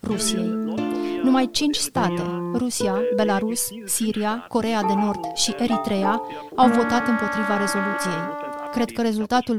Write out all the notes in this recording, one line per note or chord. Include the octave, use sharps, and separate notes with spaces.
A3 E4 A4
D4 F4
F3
B4
E4 G4 A4 A5
G#5
F5
G4
A4 E5 G5 A#5 D#6
D4 A4 C5 A5 A#5
A#3 C#4 D4 F5